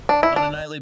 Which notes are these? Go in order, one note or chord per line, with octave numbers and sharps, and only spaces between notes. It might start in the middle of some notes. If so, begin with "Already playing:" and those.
D4
E4
D4